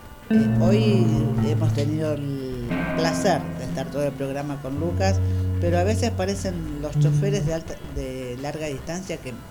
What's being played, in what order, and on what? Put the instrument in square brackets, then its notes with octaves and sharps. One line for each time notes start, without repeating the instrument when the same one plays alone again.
[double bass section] A#2 C#3 [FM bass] A3
[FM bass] A2
[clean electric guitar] F2 E3 C4 D#5
[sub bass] F#2
G#1
D3